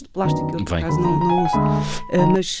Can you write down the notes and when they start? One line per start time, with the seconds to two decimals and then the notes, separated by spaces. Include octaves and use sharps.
0.24 F#2 D#3 F#3 B3 D4 A#5
0.89 D#2 D3 F#3 B5
1.04 A#5
1.21 A#5
1.29 G#5
1.38 F#5
1.45 G#5
1.53 D2 D3 G#3 B5
2.18 D#3 A#5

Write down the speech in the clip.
de plástico, eu por acaso não, não uso. Uh, mas